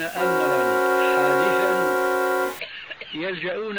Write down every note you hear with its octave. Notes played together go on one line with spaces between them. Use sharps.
C#4 F#4 A#4 C5 B5